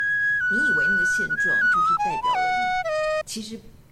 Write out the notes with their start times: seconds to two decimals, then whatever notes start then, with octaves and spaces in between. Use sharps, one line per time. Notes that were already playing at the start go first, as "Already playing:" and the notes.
Already playing: G#6
0.41 F#6
1.30 F#6
1.37 G#6
1.61 F#6
1.74 D#6
1.86 E6
1.98 G#5
2.10 A5
2.23 B5
2.34 F#5
2.84 E5
2.89 D#5